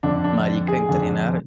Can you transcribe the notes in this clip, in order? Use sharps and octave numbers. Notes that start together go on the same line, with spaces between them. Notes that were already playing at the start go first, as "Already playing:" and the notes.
F2 D3 D4
D4
G#4
F2 D3